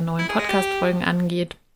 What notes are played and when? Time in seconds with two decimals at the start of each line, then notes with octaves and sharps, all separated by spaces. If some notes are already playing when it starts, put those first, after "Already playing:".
0.19 E4
0.29 G#4
0.39 G#3
0.49 G4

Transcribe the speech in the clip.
neuen Podcast-Folgen angeht.